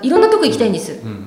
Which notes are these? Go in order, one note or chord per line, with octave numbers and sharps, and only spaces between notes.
A4